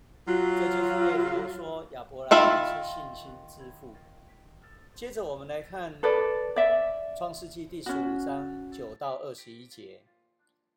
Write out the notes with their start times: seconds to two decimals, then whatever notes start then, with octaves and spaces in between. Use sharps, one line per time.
0.27 F#3 F4
2.31 D#3 F4 E5 B5
6.03 A4 B4 D5
6.56 D5 E5
7.86 C#4 F#4